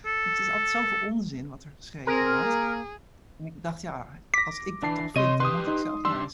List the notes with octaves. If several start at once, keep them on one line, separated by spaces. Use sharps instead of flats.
A4
C4 G#4 A#4
A#3
D6 A#6 B6
E3 D4 A5 C7
C3 C#5 D#5 C6 D#7
G4 B4 C6 D#6
D#4
G3 D4 C6 E6